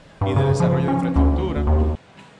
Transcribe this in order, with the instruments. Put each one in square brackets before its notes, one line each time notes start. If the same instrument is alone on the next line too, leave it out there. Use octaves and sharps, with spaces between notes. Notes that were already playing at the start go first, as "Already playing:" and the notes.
[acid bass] G2
C#3
F3
C#4
D2
D#2